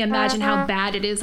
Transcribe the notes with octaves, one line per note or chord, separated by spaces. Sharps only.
C4
C#4